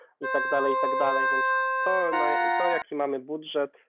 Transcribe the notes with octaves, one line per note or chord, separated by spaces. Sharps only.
C5
F4 F#5 A#5